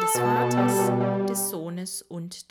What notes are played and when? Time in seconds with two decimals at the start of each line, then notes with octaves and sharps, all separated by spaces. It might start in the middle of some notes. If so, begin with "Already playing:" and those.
Already playing: A4
0.15 B2
0.36 B2
0.57 G3
0.79 B2
1.00 G3